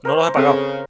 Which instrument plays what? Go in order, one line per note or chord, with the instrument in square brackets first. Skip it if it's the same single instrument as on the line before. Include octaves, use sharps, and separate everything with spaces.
[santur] A#4 C5
[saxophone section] C#3 [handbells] C4 A4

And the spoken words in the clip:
No los he pagado.